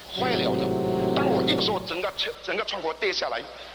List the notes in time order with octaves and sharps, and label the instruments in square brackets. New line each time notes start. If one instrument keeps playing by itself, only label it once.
[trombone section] G#1 A2 C3 F#3